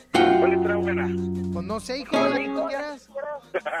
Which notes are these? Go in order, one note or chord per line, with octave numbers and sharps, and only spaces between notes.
F#2 F4 F#5 G5
C#4 G#4